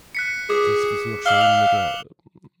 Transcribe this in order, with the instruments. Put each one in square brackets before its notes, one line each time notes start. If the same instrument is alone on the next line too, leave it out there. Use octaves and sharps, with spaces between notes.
[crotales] F#6 B6 C#7
[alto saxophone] G#4 [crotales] D6
[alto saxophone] F5 [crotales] D6 E6 G7
[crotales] F7